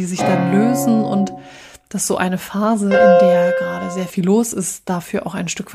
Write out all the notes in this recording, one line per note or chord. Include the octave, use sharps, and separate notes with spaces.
C#3 F#3 C#4 F4 F#4 C5
C5 F5